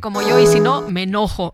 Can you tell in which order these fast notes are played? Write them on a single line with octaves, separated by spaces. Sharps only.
B3 D4 G#4 G#3 E3